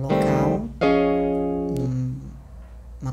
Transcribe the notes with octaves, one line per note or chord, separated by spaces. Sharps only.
G#2 D#3 G3 A3 C4
F3 C#4 G#4 C#5 D#5 F5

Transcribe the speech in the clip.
local numa